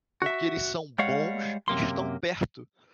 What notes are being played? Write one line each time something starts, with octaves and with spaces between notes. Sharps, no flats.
F#4 E5
G3 G#3 C#5 F5 F#5
F#2 C3 A#3 C6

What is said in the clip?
porque eles são bons e estão perto.